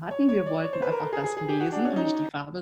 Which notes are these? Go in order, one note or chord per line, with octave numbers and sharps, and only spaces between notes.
C#5
C#5
D5
C#5
C5
B4
A#4
A4
G#4
G#4
G#4
G4
F#4
D4
C#4
D#4